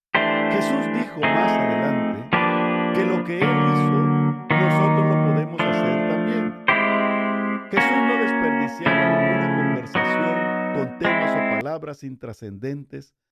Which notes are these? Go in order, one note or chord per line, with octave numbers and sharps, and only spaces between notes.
E3 A3 D4 G4 C5
F3 A3 C4 D#4 G#4
F3 A#3 D4 G4 B4
D3 F#3 A#3
D#3 F#3 A#3 D#4
F3 A3 D4
G#3 C4 E4 G4 C5
A#3 C#4 F#4
C#3 F3 A3 C#4 E4
F#3 B3 D#4 F#4
G#3 C4 E4